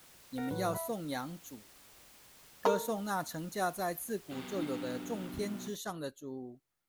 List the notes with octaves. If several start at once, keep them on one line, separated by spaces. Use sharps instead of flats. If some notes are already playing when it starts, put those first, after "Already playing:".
A#4 F#5
A2 F#3 B4
E5 B5
A3 A#4
F#3 B3 G4
D4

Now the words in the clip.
你们要颂扬主，歌颂那成驾在自古就有的众天之上的主。